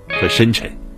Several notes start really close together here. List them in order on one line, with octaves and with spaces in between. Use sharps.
C#5 D#5 G#4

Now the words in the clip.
和深沉，